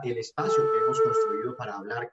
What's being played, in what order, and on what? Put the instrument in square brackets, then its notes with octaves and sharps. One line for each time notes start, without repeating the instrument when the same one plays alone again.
[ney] A4